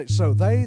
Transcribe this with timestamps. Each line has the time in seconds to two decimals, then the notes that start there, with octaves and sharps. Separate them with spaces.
0.10 G#2